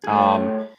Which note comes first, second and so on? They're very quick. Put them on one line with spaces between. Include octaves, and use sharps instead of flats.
G#4 A3 A4 C#5